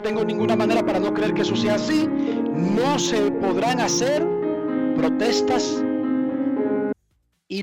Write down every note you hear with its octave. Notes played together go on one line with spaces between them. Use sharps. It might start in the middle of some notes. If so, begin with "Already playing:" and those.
Already playing: G#3
F3
A#2
D#4
G#3
F3
A#2
D#4
C#4
A#3
F3
F3
C#4
A#3
F3
F3
G#4
D#4
C4
C4
G#4
D#4
C4
C4
C#4
G#3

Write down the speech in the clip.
tengo ninguna manera para no creer que eso sea así. No se podrán hacer protestas. Y